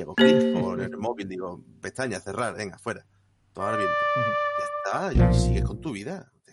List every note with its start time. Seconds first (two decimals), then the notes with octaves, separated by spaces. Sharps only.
0.18 A#3 G4 C5
3.61 D5
5.15 B1 A#2 F3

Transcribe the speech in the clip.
hago clic, o en el móvil digo, pestaña, cerrar, venga, fuera, tomar viento. Ya está, y sigues con tu vida.